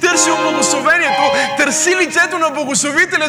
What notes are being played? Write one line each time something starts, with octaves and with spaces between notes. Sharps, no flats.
D#4 F4 G#4 C5 G#5
C#5 G5 G#5 B5 C6
D#4